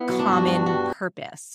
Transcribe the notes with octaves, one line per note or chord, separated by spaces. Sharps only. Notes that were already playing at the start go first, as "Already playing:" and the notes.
Already playing: B3 E4
F#3
D4
G2 F#4
G2 F#4
G3 F#4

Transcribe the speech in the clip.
common purpose.